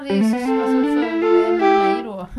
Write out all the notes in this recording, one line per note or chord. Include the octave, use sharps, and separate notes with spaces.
G3
A3
B3
C4 A4
D4
E4
F4 A4
E4 G4